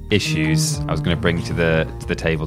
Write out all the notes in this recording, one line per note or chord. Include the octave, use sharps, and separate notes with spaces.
D#3
D3
A#2